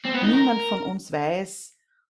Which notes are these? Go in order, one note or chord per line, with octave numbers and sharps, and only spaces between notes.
C4
B3
D#4
A#4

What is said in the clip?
niemand von uns weiß,